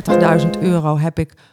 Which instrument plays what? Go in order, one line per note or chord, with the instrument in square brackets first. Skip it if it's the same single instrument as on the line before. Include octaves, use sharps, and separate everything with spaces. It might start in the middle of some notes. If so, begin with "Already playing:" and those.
[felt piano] G#3 F4 B4 C5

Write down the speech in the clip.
40.000 euro heb ik,